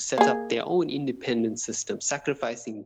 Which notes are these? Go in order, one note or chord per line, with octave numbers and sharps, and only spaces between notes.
A#3 G#4